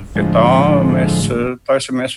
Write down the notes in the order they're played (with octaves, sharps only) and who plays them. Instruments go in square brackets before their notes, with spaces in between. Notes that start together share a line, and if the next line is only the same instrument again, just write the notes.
[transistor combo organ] A2 D3 F3 G#3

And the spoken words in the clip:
pie tā mēs taisamies